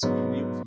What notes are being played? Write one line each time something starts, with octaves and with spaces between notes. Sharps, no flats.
G#2 F#3 B3